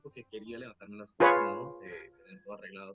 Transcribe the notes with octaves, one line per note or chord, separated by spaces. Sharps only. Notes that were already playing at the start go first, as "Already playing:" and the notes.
F4 G#4 B4 C#5